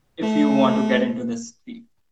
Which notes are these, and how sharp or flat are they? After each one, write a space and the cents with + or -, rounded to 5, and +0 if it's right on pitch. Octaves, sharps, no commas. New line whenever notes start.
A3 -25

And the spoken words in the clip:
if you want to get into this field?